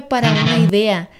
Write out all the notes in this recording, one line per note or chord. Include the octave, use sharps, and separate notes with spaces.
D#3
D#3
E3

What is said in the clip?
para una idea,